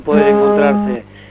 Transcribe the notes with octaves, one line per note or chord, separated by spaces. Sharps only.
G#3